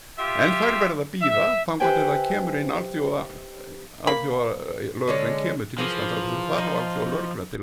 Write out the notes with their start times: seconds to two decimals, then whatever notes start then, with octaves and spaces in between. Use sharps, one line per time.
0.19 F4 G4 E5
1.22 E5
1.80 G4 B4 C5 E5 G5 G#5
4.07 A#3 B5
5.07 D3 G#3 C#4
5.78 E3 F3 G#4 A#4
6.56 D#4 F4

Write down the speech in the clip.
En þær verða að býða þannig að það kemur inn alþjóða alþjóða lögurglenn kemur til Ísland þá þarf alþjóða lögurglenn til